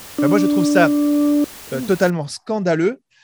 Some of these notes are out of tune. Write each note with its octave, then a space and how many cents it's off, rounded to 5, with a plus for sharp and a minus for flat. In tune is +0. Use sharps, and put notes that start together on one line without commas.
D4 -5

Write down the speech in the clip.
Enfin moi je trouve ça euh, totalement scandaleux.